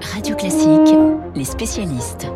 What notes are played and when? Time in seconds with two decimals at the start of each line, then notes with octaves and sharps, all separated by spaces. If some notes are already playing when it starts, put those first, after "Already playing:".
0.23 D4
0.51 D#4